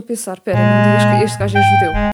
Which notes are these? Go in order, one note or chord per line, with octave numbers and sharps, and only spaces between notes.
A#2 G#3
G#2
G5
E1 G#3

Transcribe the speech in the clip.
a pensar: espera, não me digas que este gajo é judeu.